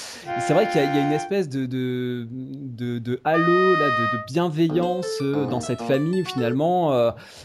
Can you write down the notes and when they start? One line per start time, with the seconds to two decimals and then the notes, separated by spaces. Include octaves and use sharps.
0.26 F4 G5
3.34 D#5
4.70 B1
4.83 C5
5.03 A4
5.20 D6
5.34 G#2
5.49 D#2
5.63 E5
5.80 A#2
5.94 D5
6.13 A5
6.26 F#4
6.38 A4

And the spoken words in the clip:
c'est vrai qu'il y, a- il y a une espèce de de, de, de halo là, de, de bienveillance dans cette famille où finalement.